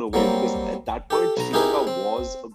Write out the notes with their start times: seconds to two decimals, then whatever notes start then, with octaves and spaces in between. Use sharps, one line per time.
0.13 F#3 G3 A#3 C4
1.10 G4 A4
1.37 B1 A#5
1.53 D#4 E4 G4 G#4 A#4 B4
1.87 C4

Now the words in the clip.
yeah. away because at that point Sri Lanka was a